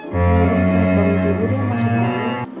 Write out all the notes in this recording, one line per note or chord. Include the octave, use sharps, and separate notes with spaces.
F2
F#2
G#2
A#2
B2